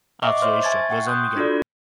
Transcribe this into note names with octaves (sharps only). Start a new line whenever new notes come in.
D#5 E5 F#5 C#6 D6
C5 C#5 E5 C6 F6
E5 G#5 A5 C#6 G#6 A6
F#5 G5 C#6
C6 D#6 F#6 G6
D4 F4 F#4 A4 D5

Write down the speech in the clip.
افزایش داد. بازم میگم